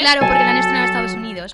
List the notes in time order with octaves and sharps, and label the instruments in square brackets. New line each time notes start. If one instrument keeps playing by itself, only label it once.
[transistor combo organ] F#3 [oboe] A4 [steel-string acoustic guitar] G#5 A5